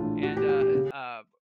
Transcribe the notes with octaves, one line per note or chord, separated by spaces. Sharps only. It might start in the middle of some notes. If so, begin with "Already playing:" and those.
Already playing: A#1 A2 E3 A3 D4 F4
F#4
G4
G4
G4
C#3